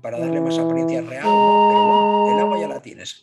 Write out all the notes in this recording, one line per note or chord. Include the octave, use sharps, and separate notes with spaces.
E3
G#3 A#5